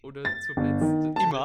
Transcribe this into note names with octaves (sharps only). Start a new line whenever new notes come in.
A6
G1
D#3
A5